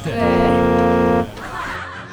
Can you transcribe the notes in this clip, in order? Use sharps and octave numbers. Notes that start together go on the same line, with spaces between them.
F2 A#3